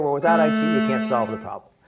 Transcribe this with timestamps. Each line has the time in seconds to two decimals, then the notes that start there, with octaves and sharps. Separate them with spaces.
0.24 A3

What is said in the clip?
where without IT you can't solve the problem.